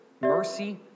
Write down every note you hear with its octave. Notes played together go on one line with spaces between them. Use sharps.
G4 D5 E5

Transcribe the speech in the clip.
mercy,